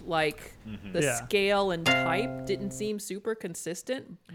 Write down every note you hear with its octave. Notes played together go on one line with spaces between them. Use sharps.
C3 F5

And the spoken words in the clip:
Like the Yeah. scale and type didn't seem super consistent,